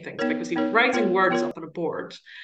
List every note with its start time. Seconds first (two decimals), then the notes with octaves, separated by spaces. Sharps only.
0.19 B3 D#4 A#4 C#5
0.56 B3 D#4 A#4 C#5
0.93 B3 F4 A#4 C#5
1.30 B3 F4 A#4 C#5